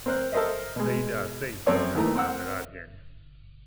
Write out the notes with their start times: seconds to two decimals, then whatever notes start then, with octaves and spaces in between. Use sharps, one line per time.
0.06 C4 A#4 C5 F#6
0.32 A4 A#4 C5 D#5 E5
0.76 B2 G#3
1.66 F#2 C4 A4 C#5 C#6
1.94 D#2 D#3 E3 A3 A#5
2.15 C4 A#4 F#5 E6